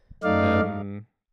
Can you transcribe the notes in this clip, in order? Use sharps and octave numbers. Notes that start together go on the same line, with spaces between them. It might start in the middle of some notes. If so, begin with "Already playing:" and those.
F#2 A3 D#4 D5 F5